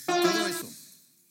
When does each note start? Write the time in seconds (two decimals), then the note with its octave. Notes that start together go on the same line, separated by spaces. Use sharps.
0.08 F4
0.24 E4